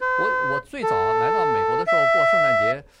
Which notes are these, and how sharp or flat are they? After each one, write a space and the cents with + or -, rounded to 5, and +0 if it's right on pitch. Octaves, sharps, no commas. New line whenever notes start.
C5 -40
A4 +10
E5 +10